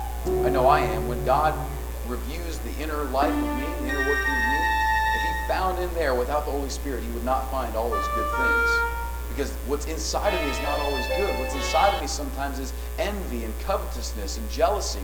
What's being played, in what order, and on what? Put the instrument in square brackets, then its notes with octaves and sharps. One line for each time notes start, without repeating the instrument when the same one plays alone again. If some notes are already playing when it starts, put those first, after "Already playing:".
[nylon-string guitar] D2 C#3 F#4
[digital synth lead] D4
[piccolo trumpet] G4 [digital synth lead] A#6
[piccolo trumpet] A5
[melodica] D5
A#4
[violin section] D#4 A4 E5
[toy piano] C#5 D5 [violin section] A5
[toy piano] C5 D5 G5
[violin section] F#4 A4 C#5